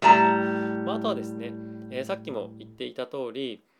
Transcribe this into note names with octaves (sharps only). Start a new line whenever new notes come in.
A2 G3 A5 A#5